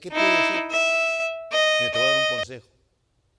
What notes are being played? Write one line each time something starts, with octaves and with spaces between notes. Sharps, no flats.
D#4 E4
E5
D#5
D#5